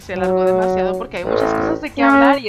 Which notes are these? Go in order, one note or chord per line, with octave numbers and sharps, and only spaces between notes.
F#3
A1
C#4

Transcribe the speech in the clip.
se alargó demasiado porque hay muchas cosas de qué hablar y